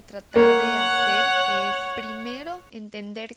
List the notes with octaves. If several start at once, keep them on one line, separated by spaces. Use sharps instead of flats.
A#3 C#5 F#5